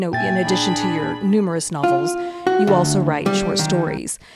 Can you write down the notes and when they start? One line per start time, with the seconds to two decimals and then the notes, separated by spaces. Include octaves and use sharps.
0.13 A#2 E5 G5 G#5 A6
0.44 D4 G#4 B5
1.84 F4
2.47 F#4
2.67 D2
3.26 G3
3.59 D#3